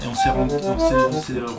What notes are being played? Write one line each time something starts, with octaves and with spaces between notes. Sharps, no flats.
G5
G3
D3
G3
E4
C5
D#3
D2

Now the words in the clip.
et on s'est on